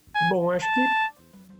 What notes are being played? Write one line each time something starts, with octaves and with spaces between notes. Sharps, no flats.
G#5
A5